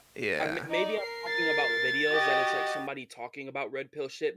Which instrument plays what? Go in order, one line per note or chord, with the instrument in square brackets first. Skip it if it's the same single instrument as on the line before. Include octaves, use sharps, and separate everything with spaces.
[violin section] D#4 D5
A#4 C7
[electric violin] A6
[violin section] F#4 G4 D#5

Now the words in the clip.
yeah. I- maybe I'm talking about videos that it's like somebody talking about red pill shit,